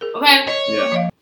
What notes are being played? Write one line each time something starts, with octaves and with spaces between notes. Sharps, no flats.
G#4 A#4
C#5 D#5
A#3 D6
F3 D#5 F5